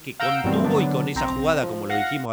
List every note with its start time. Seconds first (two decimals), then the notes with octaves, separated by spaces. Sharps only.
0.20 F5 F#5 A#5 E6 G6 D7
0.44 G2 B2 D#3 E3 G3 C4
0.64 D3 F#3 B3 D4
1.15 B1 C4 A#5
1.63 F3
1.90 F5 F#5 A#6